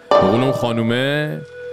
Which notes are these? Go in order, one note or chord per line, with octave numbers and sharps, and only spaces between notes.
D#3 D5